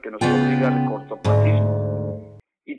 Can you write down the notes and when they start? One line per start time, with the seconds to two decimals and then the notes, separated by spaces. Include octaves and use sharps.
0.21 C#3 B3 F4 G5
1.24 D2 G#2